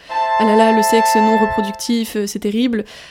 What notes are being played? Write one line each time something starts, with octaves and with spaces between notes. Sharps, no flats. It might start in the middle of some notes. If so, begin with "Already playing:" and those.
C5 E5 A5